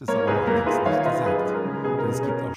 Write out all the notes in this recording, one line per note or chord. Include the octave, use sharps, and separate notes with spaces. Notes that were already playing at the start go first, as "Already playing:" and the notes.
A#3 A#4 C#5
A#4
C#2 G#4 B4
A#3 A#4
F4 G#4 B4
D#3 C#5 F5
F4 B4 D#5
F#2 G#4 B4
G#3
A#4
C#3
B2 G#4
B2 A#4
G#4
C#4
A#4